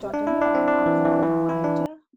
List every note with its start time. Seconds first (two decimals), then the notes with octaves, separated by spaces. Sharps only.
0.14 D4
0.27 E4
0.41 D4
0.55 C4
0.68 D4
0.86 E3
1.05 E3
1.22 E3
1.49 E4
1.64 D4